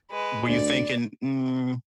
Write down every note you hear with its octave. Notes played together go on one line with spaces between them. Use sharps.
G#3 B4
D2 D5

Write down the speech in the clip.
Were you thinking mm,